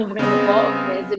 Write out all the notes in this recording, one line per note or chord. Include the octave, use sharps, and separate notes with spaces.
C#3 B3 C4 D#5